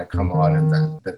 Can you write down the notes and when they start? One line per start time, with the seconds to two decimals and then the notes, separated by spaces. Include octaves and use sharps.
0.14 F2
0.34 D#3